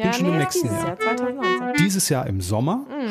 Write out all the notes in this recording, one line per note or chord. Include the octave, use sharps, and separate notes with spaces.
F#4
E4
B3 A4
B3 F#4
D4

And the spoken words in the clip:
bin schon im ist nächsten dieses Jahr. Jahr, 2019. Dieses Jahr im Sommer, Mhm.